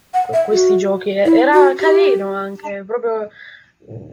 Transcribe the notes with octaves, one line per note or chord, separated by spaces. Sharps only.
F#5
E5
F#4
E4
F#4
G4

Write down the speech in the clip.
questi giochi. Era carino anche, proprio